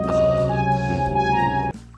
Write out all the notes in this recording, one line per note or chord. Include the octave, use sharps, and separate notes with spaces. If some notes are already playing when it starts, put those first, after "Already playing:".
Already playing: C#2 C3 F#3 D#5
G#5
G#5
A#5
G#5